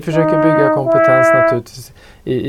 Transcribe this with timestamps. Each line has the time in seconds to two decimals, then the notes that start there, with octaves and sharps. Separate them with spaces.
0.12 D#4
0.86 E4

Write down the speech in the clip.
försöker bygga kompetens naturligtvis i,